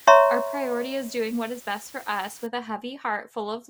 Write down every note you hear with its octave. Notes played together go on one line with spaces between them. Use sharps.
C#5 E5 A#5 C6 C#6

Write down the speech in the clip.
our priority is doing what is best for us with a heavy heart full of